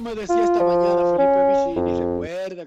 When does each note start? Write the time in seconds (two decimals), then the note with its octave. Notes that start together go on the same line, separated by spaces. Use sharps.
0.29 F4
0.60 F3
1.18 C#4
1.76 F2